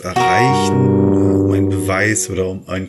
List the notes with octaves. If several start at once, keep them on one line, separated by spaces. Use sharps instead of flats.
F#4 A#4
G2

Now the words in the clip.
erreichen, äh, um einen Beweis oder um einen